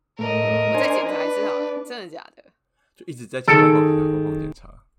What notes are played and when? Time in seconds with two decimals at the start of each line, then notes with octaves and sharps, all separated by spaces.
0.19 A2 A#4 D#5
0.74 D4 C5 G#5
1.09 D4 B4
3.48 D#3 G#4 A4 D7